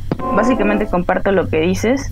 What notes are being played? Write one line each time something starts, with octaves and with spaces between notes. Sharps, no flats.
D2 A#2 C4 C#4 F#4 C5
C4 D4 E4